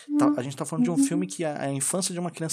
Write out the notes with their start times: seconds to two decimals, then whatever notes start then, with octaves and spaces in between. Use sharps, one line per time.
0.09 D4
0.78 B3
0.96 C#4
1.13 D4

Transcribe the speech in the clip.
tá, a gente está falando de um filme que a, a infância de uma criança